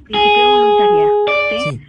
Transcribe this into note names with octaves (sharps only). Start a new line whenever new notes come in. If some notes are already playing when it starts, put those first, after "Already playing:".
G#4
D5